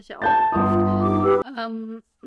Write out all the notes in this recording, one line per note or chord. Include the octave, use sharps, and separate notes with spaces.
A5 G6 A6
G1 F4 D#6
D#4 G4 D6
G4 B4 E6